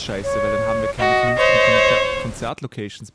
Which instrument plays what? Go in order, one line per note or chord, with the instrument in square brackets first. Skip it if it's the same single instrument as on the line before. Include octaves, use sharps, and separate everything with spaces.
[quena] C#5
[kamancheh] F#4 [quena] D#5
[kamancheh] C5 C#5